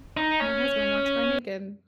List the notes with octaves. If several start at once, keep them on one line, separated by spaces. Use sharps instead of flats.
D#4
C#4